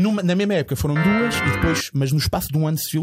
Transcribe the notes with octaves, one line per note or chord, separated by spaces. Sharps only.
A4 C5 D5 E5 F5 A#5
D3 A#3
F2 G3 C5 F#5 A5 C6
G2 F4 B4 D#6
C4 C#4 G4 B4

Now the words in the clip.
Numa- na mesma época foram duas e depois, mas no espaço de um ano civil